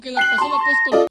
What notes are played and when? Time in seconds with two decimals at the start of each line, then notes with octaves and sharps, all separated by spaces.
0.17 G5 F#6 C7 F#7
0.38 A5 C6
0.51 C#6
0.64 A#6
0.92 F4 A4 D5 D#5